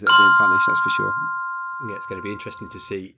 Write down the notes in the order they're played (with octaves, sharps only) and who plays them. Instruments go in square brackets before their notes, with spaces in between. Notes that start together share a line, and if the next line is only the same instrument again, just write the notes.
[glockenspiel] C6 F6